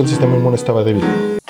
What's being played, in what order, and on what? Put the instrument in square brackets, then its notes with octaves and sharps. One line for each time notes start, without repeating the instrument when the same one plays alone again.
[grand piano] D#3
[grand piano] C#3 F3 [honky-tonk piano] B3
[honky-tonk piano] B3
[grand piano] F3
[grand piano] D#3 F#3 [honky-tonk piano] G#3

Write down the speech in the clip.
el sistema inmune estaba débil.